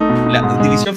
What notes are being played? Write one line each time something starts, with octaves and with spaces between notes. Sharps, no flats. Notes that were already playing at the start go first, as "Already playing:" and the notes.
Already playing: A3 D#4
B2
B2
G#2
G#3